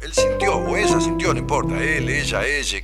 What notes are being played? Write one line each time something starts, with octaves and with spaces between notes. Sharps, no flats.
G2 C5
G4
F3
F4
F4
E3 E4
C2
E3
C2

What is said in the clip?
él sintió, o ella sintió, no importa, él, ella, ella,